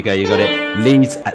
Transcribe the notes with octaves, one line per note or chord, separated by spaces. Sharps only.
A4
A#4
C4
D4